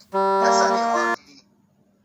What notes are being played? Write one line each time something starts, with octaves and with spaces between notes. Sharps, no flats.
G3
A#3
A#3
F4